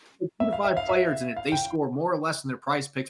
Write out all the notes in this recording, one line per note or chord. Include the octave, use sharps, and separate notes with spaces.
E5
F5
E5
F5
E5
F5
G5